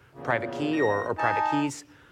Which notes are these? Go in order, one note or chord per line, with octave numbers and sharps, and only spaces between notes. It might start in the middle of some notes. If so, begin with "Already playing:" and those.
E2 A#2 C#3
A#6
D#4 G#5 A5